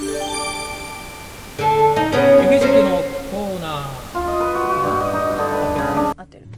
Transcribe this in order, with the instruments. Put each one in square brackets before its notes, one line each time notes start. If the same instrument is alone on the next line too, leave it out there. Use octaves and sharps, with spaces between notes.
[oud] D3 A4
D#4
C#3 B3 C#4
F#2
F#3 C#4 C5
[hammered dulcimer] F4
D#5
B4
F#4
F#4
G2
D#5
D#4
D3
B4
C#3
D4